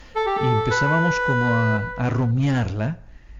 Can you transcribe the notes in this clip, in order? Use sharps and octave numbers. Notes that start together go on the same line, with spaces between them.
A4
G4
A4
B4